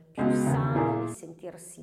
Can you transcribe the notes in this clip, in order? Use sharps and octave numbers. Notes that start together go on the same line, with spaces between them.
C#2 B2 G#3
E1 D#2 C#3
A#2 A#3 E4 G#4